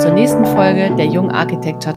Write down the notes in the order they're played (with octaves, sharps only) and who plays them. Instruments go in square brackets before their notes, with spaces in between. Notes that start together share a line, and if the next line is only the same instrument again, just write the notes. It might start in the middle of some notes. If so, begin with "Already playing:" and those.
Already playing: [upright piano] D3 D4 D5
D3
A3 B4
F#5
D3
A5
A3
B2
F#3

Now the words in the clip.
zur nächsten Folge der Jung Architecture